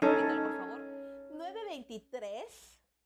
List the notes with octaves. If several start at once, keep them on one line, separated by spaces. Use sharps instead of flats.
C#4 D#4 A4